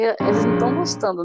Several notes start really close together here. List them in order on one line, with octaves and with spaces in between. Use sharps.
G2 A#2 G#3 C#3 F3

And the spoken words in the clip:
eles não estão gostando,